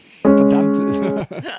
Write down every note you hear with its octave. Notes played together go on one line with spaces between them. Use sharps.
G#3 C#4